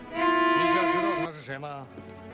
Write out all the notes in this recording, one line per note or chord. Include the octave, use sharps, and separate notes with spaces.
E4 F4